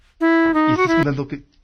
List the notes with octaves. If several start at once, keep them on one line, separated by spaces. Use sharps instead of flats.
E4
D#4
F#4
E4